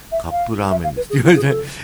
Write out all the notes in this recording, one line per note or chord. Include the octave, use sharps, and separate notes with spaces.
E5
F5
E5
F5
B4
G#4
E4
G#4
A4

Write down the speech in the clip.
カップラーメンです。って言われて